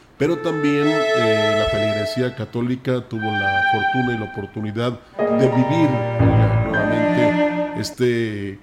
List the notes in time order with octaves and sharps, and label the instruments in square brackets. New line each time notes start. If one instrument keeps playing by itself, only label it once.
[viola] A4
[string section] E5
[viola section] G5
[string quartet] A#2 G3 [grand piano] A#3 G#4 D#5
[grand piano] A#5
A1
[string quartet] F3 D4 D#4 [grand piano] D#5 G6